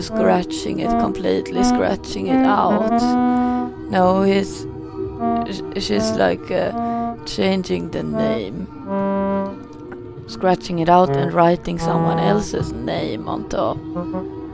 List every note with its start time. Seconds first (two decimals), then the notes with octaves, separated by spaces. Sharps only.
0.10 A3
0.82 A#3
1.55 B3
2.28 C4
2.69 G#3
2.79 A3
2.89 A#3
3.00 B3
5.19 A#3
5.92 A3
6.66 A#3
8.12 A3
8.84 G3
11.03 C#3
11.75 E3
13.95 F3
14.13 F#3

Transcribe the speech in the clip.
scratching it completely, scratching it out. No, he's she's like uh, changing the name, scratching it out and writing someone else's name on top,